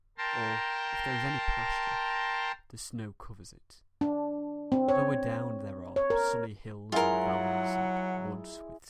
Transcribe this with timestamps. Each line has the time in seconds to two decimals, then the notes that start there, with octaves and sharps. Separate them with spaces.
0.18 A#4 G5 A5 A#5 C6
4.01 D4
4.72 C4
4.88 C#5
5.96 C#5
6.10 A#4
6.92 F#3 G#3 E4 F4 A#4 F#5 G#5